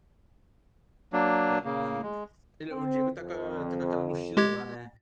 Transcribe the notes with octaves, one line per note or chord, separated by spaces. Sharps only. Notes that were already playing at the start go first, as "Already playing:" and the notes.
F#3 A#3 D4
C#3 A#3
G#3
C4
F2
G#3 G4 G#6